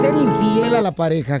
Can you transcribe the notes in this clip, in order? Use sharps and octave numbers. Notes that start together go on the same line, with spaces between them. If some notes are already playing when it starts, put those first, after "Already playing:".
Already playing: C#3 E3 A3 G#4
A4
A#4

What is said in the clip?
ser infiel a la pareja.